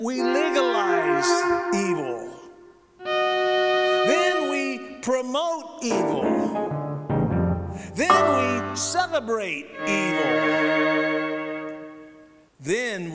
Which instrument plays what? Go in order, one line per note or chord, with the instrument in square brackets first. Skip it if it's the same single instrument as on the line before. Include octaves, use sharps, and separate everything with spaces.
[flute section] F4 G4 A#5
[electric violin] F#4 D#5
[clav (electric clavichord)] A#3 D4 E4 G4 A4 A#4
G#3 A3 C#4 D#4 F4
G#4 D#5 G#5
D3
A1 C#3 G3 D#4 G5
F2 G3
[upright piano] G2 E5 [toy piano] D6
[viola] D#3 C#5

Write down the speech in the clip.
we legalize evil, then, we promote evil, then, we celebrate evil. Then